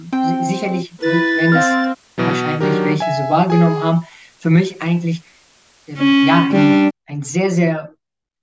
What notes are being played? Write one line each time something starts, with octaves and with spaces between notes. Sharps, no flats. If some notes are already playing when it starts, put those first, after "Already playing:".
C4 G5
E4 B4 A6
C4 F5 F6
B2 E3 F#3
B2
D#3 F#3 D4 G4 A#4
E5 G#5
G#4 G#5
C#4
G3 D4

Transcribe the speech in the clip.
Si- Sicherlich werden es wahrscheinlich welche so wahrgenommen haben. Für mich eigentlich, ähm, ja, ein, ein sehr, sehr